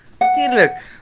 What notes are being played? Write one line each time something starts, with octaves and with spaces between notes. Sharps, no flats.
F#5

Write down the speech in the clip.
Tuurlik.